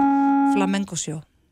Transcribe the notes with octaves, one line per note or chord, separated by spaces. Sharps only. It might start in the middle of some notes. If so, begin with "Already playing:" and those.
Already playing: C#4